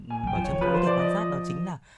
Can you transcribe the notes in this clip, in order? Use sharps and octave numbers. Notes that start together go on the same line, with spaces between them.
G#5
F#3 G5
F3
E3 C#5
F3 B4
C5
D5
D#5